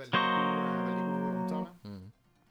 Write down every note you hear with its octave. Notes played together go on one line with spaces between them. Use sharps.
F#3 A#3 C5 D#5 C#6